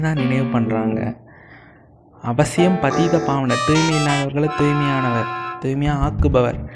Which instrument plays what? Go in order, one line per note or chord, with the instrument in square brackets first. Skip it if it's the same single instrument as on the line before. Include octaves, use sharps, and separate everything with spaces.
[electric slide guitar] A#3 G4 C#5
[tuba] A2
[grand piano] D#3 A3 G5
[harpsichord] E2 D3 E3 [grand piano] F#4 D6
[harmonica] D5 D#5
G3 A#4
G4 E5
E4 G4
[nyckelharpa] F4 [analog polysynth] F#5 E6 G#6
[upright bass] E3
G#2 D#3
E2
D3
D2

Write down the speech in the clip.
தான் நினைவு பண்ணுறாங்க அவசியம் பதீத பாவனர் தூய்மை இல்லாதவர்களை தூய்மையானவர் தூய்மையாக ஆக்குபவர்.